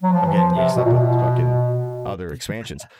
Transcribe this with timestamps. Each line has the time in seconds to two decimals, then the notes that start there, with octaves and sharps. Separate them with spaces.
0.02 F#3
0.11 F3
0.25 E3
0.33 F3
0.54 C3
0.76 B2
0.84 A#2
0.93 B2